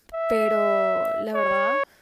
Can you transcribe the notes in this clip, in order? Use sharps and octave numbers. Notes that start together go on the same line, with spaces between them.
E5
C#5